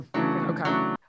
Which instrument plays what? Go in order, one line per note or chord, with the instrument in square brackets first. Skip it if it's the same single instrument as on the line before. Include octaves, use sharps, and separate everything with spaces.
[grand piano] C#3 E3 A3 D4 [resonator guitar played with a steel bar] F#3
[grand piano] C#3 E3 A3 D4 [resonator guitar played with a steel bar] F#3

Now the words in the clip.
Okay. Okay.